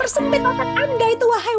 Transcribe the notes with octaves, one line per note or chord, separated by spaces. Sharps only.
A2 C#3 E4 A#4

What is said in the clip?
persempit otak Anda itu wahai